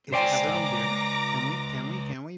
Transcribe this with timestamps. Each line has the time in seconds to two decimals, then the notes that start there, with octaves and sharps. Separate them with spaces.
0.13 C#2 C5 D5 G5 G#5 A#5 D6 A#6